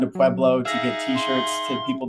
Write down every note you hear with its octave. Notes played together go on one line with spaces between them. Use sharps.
F#3
D#4 G#4 E5 F5 A#6
C6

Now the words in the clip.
to Pueblo to get t shirts to people